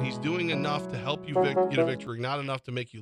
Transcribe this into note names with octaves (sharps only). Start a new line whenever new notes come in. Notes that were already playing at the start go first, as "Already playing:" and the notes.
Already playing: B2 G#3 E4 B4
F#3 E4 C#5
E3 F#3 G#3 C#4
F#3
E3